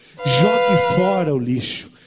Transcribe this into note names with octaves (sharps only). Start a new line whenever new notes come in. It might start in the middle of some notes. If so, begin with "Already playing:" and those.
B4 F5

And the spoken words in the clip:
jogue fora o lixo,